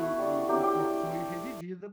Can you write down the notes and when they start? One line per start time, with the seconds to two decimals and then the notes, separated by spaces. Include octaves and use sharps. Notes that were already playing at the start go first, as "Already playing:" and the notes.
Already playing: A3 B3 E4 F#4 A4
0.18 G3 D4
0.48 F#3 A3 C4 G4 G5
0.63 G4 G5
0.79 F#3 A3 D4